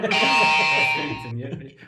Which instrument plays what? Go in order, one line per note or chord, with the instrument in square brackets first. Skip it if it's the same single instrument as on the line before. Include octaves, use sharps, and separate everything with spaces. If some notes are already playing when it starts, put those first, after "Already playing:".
[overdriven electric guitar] G5 A#5